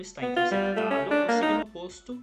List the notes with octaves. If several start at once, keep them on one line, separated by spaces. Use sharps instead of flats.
B3
F4
G3
A3
C#4
D4
A#3
D#4